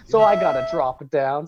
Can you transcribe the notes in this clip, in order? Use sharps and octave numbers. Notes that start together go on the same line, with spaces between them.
E5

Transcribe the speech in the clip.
so I got to drop it down.